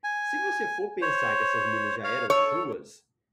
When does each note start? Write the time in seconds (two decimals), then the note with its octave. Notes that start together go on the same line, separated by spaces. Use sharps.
0.04 G#5
1.02 C5 C#5
2.04 C#5 F5
2.30 A4 C#5